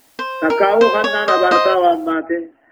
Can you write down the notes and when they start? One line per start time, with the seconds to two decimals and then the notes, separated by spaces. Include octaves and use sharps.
0.19 C5
0.50 A#4
0.81 C5
1.04 C#5
1.28 C5 D#5
1.51 C5 D#5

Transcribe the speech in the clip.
تكاو خنان ابارتا واماته